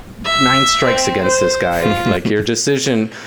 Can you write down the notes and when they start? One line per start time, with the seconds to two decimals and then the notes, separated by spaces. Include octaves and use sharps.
0.25 E5
0.86 C4
1.23 C5
1.81 F4